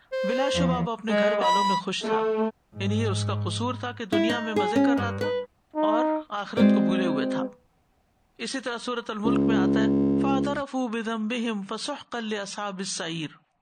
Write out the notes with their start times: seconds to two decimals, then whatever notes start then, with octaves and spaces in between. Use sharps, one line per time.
0.12 C5
0.54 E2 F3
1.08 G#3
1.41 B5
2.04 A3
2.75 G#2
4.12 E4
4.30 D#4
4.56 G#4
4.76 C#4
4.97 G2
5.21 B4
5.76 D#4
6.57 G#3 C4 F#4 C5 D5
9.25 C#2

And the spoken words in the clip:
بلا شبہ وہ اپنے گھر والوں میں خوش تھا۔ یعنی یہ اس کا قصور تھا کہ دنیا میں مزے کر رہا تھا اور آخرت کو بھولے ہوئے تھا۔ اسی طرح صورت الملک میں آتا ہے فاتر افو بدم بہم فسح کل اصاب سعیر